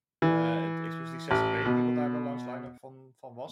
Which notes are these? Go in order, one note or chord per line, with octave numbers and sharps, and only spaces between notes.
E3
A1
B2